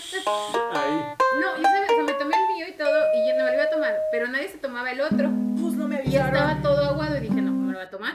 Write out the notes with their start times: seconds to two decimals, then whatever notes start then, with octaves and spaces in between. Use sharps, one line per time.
0.27 G#3
0.54 A#3
0.75 D4
1.20 C5
1.64 G5
1.89 A#4
2.08 C#5
2.33 A5
2.85 D#5
5.11 G#3 A#3 B3
6.06 C2 D3 F#3
7.29 G3 G#3 C4